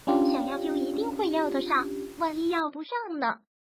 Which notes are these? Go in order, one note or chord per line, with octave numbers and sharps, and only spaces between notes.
C#4 D4 F4 G4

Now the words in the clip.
想要就一定会要得上，万一要不上呢，